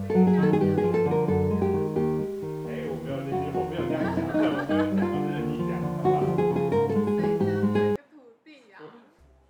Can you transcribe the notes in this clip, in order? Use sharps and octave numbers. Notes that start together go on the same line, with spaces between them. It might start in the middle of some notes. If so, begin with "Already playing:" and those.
Already playing: G2
F#3 A4
G#4
D#3 A4
G#4
G2 G4
G#4
F3
A4
D3
A#4
F#2 A4
G#3
G4
D#3
D#2 G4
G#3
D#3
D#2
E3
C#3
F2 F#4
D#3 F#4
C3 F4
D#4
F#2 E4
E4
E3
D#4
C#3
D4
G2 D#4
G3
F4
D3
D#2
F3
D3
D2 F#4
G4
F3
G#4
C#3
G#4
G#2 A#4
A4
G#3
G#4
E3 G#4
G#2 G4
G#3
G#4